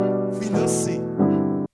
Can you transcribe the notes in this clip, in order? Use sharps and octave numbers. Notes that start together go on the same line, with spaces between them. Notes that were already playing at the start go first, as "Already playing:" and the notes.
Already playing: B2 G3 D4
E2 B2 A3
G2 D3 G3 C4 E4